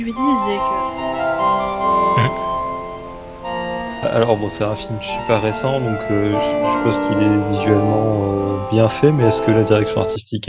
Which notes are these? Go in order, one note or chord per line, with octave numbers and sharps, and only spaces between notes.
D6
C4 C6
A5
A#5
E3 C6
C3 A#5
E5
F5
G3 C6
D6
F2 C6
C3
F2
F3
A#3 A#5
E3
E2
G3
A#2 A5
A#5
A5
A3 F5
F5
A#2 E5
D4 D5
C5
G2 A#4
D3
G2 G4
F4
G4
F3
C4
E3
C3 A4
A3